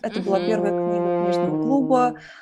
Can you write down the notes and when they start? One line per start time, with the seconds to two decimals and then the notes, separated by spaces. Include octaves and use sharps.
0.25 F3
1.48 D#3
1.79 D#3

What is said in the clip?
Это была Мгм. первая книга книжного клуба,